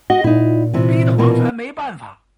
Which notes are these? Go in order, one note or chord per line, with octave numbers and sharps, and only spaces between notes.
F#4 D#5
A#2 D#4 E4
C3 E3
B2 E3 A#3